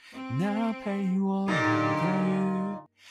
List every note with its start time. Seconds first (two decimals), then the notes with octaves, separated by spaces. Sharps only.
0.14 C4
1.48 A#2 D3 F#3 D#4 G4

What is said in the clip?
那陪我淋的雨。